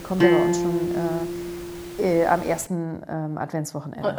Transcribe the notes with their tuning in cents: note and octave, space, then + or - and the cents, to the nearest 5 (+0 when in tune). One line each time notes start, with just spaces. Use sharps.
F3 -10